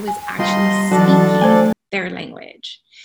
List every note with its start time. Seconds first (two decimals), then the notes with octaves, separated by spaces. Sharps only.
0.08 G#5
0.39 G3 F4 D#5 C6
0.91 E3 F#3 D4 F#4 A4
1.42 A3 C5 G#5